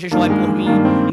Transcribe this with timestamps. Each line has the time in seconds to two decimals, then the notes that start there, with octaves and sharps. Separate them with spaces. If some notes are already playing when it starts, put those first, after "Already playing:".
0.11 G2 D#3 A#3
0.30 G#3
0.48 G#3
0.66 G2 D#3 A#3
0.85 C4